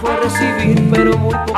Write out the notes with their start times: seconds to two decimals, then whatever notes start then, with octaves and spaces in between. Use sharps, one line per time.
0.06 D6
0.35 A#5 G#6 A6 C7
0.64 D3 E3 F3 A3
0.97 G1 A3 E4 F4 E6 B6
1.12 G2 C#3
1.33 F5 G5 A5 A#5 D#6 G6